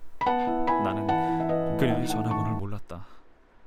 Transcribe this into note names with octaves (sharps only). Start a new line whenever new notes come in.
B5
B3 F#5 A5
E4
E4 G#5 B5
E4
E3 F#5 A5
E3
E5
E3 B4 D#5
A2
E5
D#4 D#5 F#5
A3 F#5 A5
D#3 A5 C#6